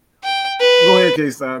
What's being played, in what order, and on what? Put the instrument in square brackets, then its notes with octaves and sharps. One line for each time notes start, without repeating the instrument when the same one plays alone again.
[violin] G5
B4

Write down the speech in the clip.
Go ahead, K Style.